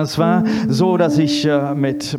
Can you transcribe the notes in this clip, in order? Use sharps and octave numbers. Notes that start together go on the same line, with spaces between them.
A3
D4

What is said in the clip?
es war so, dass ich äh, mit,